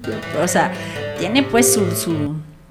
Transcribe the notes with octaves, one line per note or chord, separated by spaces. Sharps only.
D#3
E3
E3
F3
F#3
F#3
E3
D3
C#3
C3
A#2
A2
A2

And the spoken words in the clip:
ya, o sea, tiene pues su, su,